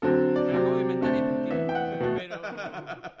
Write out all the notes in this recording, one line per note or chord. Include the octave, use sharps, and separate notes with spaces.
D3 F#3 C4 A4
D5
C3 F#3 C4
D3 A3 C4
E3 B3 E5
G5
F#5
B2 A3